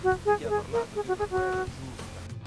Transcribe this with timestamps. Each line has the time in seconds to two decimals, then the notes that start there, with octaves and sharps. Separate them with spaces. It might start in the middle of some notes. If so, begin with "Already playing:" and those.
0.03 F#4
0.26 G#4
0.44 A#4
0.49 G#4
0.72 A#4
0.95 G#4
1.08 F#4
1.19 G#4
1.31 F#4